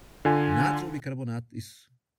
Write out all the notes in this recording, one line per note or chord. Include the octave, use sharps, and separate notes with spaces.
D3 F4 G#5